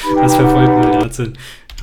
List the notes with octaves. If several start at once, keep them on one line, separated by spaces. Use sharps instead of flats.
D#4 G4 B4 B5
G5
G5
F#5